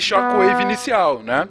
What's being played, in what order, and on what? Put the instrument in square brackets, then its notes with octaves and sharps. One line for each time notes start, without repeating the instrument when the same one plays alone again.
[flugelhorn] B3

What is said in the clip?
shockwave inicial, né?